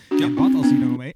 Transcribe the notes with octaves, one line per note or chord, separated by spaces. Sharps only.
D4 F#4
C4 E4
B3 D4